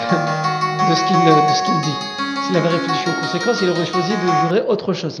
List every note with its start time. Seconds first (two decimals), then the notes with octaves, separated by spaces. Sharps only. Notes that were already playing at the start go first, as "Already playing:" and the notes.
Already playing: A#2
0.09 D#3
0.27 D#3
0.44 F#4
0.61 F#4
0.79 F#3
0.96 F#4
1.14 F#3
1.31 F#4
1.48 C#5
1.66 C#5
1.83 G#4
2.01 G#4
2.19 C#4
2.36 C#4
2.54 G#3
2.71 C#4
2.89 F#4
3.06 A#4
3.23 D#4
3.41 A#4
3.58 D#4
3.76 D#4
3.93 F#4
4.10 G#3
4.28 F#3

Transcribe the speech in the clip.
de ce qu'il dit. S'il avait réfléchi aux conséquences, il aurait choisi de jurer autre chose.